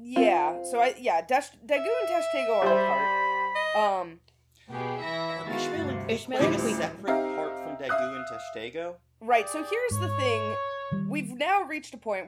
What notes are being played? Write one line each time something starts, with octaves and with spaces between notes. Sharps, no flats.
C4 F4
E5
G3 C5 B5
D#5
B2 B3 G4 G#4
E3 E4 E5 A#6
D#3 G#3 B3 F#4 F5 A6
D2 G2 C3
A1 D2 A2 F3 G3 D6
C4 D#4 G4 E5 F5 A#5
E5 F5 D#6 F#6
G4 G#4 D5
G#2 C#5
D#3 G3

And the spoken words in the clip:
Yeah, so I yeah, Dash, Daggoo and Tashtego are a part. Um, Are Ishmael and Ishmael Queequeg and a separate part from Daggoo and Tashtego? right. So here's the thing: we've now reached a point.